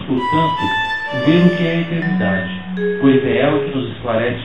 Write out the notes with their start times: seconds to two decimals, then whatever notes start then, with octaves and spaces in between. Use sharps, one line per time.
0.18 B5
0.57 A5
1.06 D5
2.02 F#3
2.77 G#4